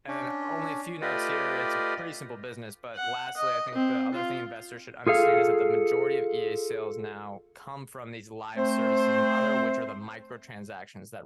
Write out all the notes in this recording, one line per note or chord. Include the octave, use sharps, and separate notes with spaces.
C#4 D4
A3 F4 G4 B4 D5 D#5
F#5
D#5
C4
F4
F4 G#4 A4 F5
A3 C4 C5